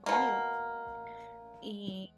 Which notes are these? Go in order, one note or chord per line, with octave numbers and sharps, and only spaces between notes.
B2 A#3